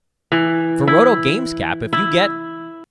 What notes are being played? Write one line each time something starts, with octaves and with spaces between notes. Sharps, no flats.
E3
E4
E4